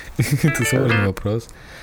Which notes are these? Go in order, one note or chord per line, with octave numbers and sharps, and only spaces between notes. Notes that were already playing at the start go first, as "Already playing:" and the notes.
E4
A4 D5
G#1
A#3 B3 F4 C5